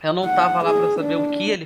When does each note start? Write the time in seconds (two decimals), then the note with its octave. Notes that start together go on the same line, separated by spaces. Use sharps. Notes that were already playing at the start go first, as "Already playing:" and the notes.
0.25 F#5
0.65 G#4
1.00 D4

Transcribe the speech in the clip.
Eu não estava lá para saber o que ele